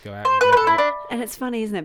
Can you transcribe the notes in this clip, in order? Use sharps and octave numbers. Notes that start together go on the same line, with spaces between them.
C5
B4
B4
A4
E4
D4